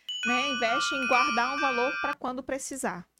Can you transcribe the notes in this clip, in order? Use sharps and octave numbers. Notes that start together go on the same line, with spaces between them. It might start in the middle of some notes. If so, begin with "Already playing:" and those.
F#7
D6 F#6 D#7
D6 F6
D#7
D6 F6 D7
D6 G6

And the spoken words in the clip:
né, investe em guardar um valor para quando precisar?